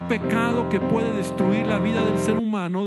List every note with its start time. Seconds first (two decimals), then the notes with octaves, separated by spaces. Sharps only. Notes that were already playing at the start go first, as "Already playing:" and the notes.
Already playing: F2
0.21 C3 D#3 G3 C4
0.51 F2
0.79 C3 D#3 G3 C4
1.09 F2
1.39 C3 D#3 G3 C4
1.68 F2
1.97 C3 D#3 G3 C4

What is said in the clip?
pecado que puede destruir la vida del ser humano,